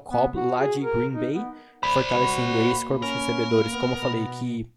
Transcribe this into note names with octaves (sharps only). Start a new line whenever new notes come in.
B3
F#4
G#4
A#4
D#4
B3
D1 C5 D5 B5
C#2 F#4
A#3
C#4 A#4
B3
B2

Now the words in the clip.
Cobb lá de Green Bay, fortalecendo aí esse corpo de recebedores, como eu falei, que